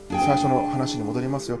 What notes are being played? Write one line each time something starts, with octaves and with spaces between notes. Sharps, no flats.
D4 G#4 G5